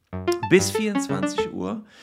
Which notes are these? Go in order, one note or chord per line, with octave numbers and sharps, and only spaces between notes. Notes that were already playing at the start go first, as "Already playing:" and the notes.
F#2
F4
A5
G2
A4
C#4
C#3
D4
A4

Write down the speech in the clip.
bis 24 Uhr